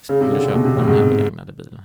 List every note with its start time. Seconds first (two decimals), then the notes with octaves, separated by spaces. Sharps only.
0.09 C#3
0.21 C3
0.32 D3
0.43 C3
0.54 B2
0.65 C3
0.77 A2
0.87 G#2